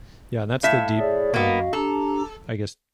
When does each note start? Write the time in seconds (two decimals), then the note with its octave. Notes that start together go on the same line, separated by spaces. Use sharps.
0.63 A2 E5 F5
0.99 G#4 C#5 D5
1.34 A#3 B3 F#4 D#5 F5
1.73 D4 G4 A4 A#5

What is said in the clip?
Yeah. And that's the deep, um, I guess,